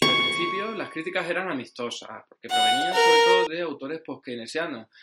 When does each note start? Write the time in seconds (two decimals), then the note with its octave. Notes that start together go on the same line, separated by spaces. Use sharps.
0.02 C#6
2.51 F#5
2.93 A#4